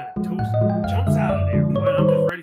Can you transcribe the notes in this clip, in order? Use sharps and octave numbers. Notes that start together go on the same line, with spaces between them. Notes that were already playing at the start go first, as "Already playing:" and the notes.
Already playing: F#5
F3 G#3
A2 F#5
D#5
F3 G#3
G5
F#2 F5
D3 F3 G#3 E5
F#2 D5
D3 F3 G#3
G#2 C#5
C#5
D#3 G3 C5
B4